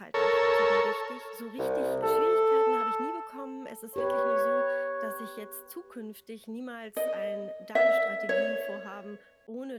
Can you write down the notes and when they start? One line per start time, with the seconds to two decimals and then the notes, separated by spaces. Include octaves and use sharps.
0.14 A4 A#4 C#5
1.58 C2
2.03 A4
3.96 G4 B4 C#5
6.97 D#5
7.75 E5
8.29 C#5